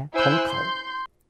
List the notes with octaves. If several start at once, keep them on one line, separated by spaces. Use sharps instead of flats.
E4 C5 G#5 E6 F#6 G6
C6 G6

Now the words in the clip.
ของเขา